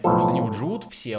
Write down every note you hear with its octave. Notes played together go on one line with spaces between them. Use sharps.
B1 A2 F3 A4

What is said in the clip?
потому что они вот живут все